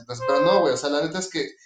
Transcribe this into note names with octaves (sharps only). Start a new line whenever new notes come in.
C5